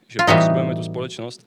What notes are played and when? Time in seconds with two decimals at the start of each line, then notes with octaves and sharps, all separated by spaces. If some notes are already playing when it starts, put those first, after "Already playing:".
0.19 F4
0.27 A2 E3 G3 B3 D#4 F#4